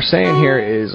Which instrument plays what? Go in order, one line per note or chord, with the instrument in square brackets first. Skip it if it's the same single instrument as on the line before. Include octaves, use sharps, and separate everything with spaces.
[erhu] F#4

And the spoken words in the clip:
saying here is